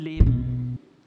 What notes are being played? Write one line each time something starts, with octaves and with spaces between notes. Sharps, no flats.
A#2
B2